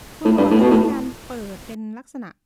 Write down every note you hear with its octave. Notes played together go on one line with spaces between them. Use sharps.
A2
G2
A2
B2
A2